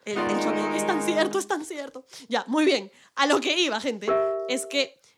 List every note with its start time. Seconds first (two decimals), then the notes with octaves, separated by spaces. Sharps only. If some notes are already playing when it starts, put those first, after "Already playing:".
0.16 D#3 G#3 B3 D#4 F4 D5
4.08 G4 A#4 E5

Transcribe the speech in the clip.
El, el chongo. Es tan cierto, es tan cierto. Ya, muy bien. A lo que iba, gente, es que